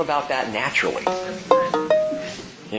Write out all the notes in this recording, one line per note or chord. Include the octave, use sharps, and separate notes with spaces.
F#3
C5
D#3
D#5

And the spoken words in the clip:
about that naturally. You